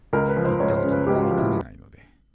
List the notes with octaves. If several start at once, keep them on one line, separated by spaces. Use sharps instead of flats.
C#2 A#4
B4
F3
C5
C#2 C#5
C5
C#3
B4
C#2 G4
F#4
F4
F3
E4